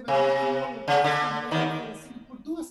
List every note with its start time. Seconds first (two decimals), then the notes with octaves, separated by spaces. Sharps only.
0.08 C3
0.88 C#3
1.04 D3
1.51 D#2 D#3